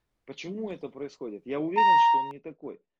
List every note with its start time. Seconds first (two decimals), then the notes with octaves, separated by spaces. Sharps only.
1.77 A#5